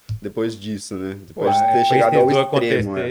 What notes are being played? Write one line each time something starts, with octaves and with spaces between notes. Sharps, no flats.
G5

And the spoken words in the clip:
depois disso, né? Depois Porra, de é, ter foi chegado ao extremo, é.